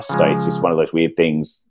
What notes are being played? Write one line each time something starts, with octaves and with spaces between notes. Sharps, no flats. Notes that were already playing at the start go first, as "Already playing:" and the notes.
Already playing: C#5
C#3 F3 G#3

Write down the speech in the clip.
So it's just one of those weird things.